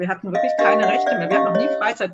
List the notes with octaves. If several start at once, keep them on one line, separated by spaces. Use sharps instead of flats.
D#5 F5
D4 G4 A#4 D#5 F5
E5 F#5
D5 E5
C#4 E4 G4 D#5 F5
C#5 D#5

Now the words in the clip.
Wir hatten wirklich keine Rechte mehr. Wir hatten noch nie Freizeit.